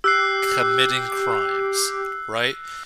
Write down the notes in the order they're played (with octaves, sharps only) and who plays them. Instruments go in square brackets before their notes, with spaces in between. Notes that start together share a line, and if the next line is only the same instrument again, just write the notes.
[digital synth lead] G4 [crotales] E6 F#6 C7